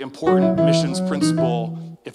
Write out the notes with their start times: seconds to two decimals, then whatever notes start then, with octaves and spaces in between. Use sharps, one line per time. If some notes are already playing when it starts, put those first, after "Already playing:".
0.26 F#3 F#4
0.42 E4
0.58 E3 E4
0.90 F#3
1.21 E3 D#4
1.37 E4